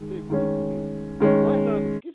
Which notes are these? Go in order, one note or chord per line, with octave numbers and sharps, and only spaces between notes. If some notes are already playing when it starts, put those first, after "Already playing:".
Already playing: D#3 G#3
D#3 G#3 C#4
D#3 G#3 C#4